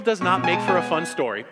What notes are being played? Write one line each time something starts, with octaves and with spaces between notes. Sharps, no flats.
B2 C#6
B2
G#5
G#3 A5
B3 G#5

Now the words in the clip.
does not make for a fun story,